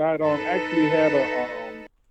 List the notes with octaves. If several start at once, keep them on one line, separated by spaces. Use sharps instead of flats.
D#4 A4 B4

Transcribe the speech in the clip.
I um, actually had a um,